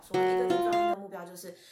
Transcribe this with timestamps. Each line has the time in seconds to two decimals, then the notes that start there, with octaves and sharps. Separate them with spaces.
0.14 F#3
0.50 F4
0.73 F5